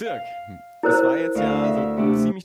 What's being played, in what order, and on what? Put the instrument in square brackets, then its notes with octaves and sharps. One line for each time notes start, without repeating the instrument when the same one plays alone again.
[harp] F5
[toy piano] E4 A#4 C5
[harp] D2 F5
E5
C3 A3 D4